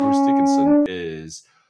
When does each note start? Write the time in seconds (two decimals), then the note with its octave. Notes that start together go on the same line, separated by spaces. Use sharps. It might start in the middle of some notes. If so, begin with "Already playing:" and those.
Already playing: C#4
0.66 D4